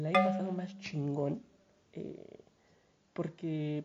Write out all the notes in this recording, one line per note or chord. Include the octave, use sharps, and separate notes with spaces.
G3 C#5 F#5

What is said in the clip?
la, he pasado más chingón. eh, porque